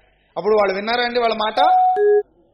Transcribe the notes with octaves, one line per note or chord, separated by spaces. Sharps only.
F#5
G#4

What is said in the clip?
అప్పుడు వాళ్ళు విన్నారండి వాళ్ళ మాట?